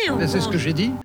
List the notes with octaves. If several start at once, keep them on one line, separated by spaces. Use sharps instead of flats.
G1 F2 C#3 G3